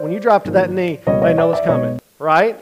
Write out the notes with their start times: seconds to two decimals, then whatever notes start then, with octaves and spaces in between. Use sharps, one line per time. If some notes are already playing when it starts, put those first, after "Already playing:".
Already playing: C5 D5
0.45 G#1 G#2 F3 A#3
1.06 C#2 B2 G3 A#3 C#5 D#5
1.22 C#5 D#5
1.37 D5 E5
1.53 D5 E5
1.69 B1 B2 G#3 B3 C#5 D#5